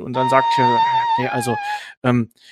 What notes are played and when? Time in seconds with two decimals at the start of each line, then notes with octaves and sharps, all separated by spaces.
0.16 A#5
1.25 G#5